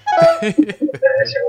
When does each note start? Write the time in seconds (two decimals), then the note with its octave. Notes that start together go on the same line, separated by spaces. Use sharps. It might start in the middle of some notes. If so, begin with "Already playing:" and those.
0.07 G#5
0.12 F#5
0.17 E5